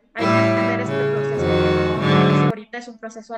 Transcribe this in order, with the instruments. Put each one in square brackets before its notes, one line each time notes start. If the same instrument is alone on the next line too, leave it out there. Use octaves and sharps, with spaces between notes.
[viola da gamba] A2 G3 E4
C#3
F2 D#3 F#4
G#2 D3 F#3